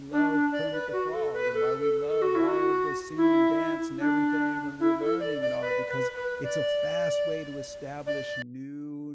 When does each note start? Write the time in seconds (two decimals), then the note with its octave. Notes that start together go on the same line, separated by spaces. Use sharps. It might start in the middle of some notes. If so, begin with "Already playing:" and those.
0.11 D4
0.31 D4
0.51 D5
0.72 B4
0.92 F#4
1.12 A4
1.33 B4
1.54 A4
1.80 A4
2.08 A4
2.21 F#4
2.35 E4
2.48 F#4
3.16 E4
3.99 D4
4.80 E4
5.00 A4
5.20 D5
5.41 D5
5.61 B4
5.88 B4
6.15 B4
6.43 D5
8.06 D5